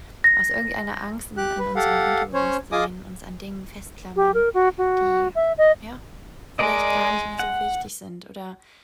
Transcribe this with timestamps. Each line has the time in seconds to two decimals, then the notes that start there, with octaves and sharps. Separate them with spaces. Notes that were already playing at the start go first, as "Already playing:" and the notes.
0.24 A#6
1.37 G4 F#6
1.59 B4
1.76 G4 A4 F5 F#5
2.34 C#4 C5 C#5
2.72 F4 G#4 D#5 G#5 D6 D#6
4.16 G4
4.34 A#4
4.54 F#4
4.78 F#4
5.35 E5
5.58 D#5
6.59 G#3 A#4 D5 D#5
7.39 F#5